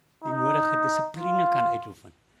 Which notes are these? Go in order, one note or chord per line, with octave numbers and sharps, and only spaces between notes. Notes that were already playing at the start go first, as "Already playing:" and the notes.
D#4
F4